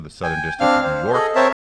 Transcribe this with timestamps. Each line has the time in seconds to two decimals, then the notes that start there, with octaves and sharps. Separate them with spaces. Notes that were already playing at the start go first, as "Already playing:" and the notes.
0.23 G5 G#5
0.60 C4 D4 F5 F6
0.84 C5
1.13 G#4 A4 D#5
1.35 C4 A#4 C5 C#5 E5 A5